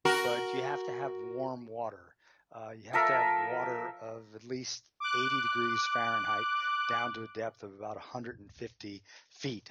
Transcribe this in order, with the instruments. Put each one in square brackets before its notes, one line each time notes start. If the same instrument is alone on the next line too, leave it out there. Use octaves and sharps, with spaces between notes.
[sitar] F#4 A#4
[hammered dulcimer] F3 A4 A#4 E5
[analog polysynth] D6 F#6